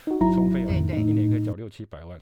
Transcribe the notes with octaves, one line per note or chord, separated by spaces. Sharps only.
D#4 F#4
G#1 F#3 E4 A#5
F2 A2 D3 D#3
A2 D#4